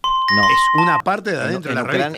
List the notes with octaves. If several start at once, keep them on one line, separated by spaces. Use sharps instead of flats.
C6
A#6
C6
A5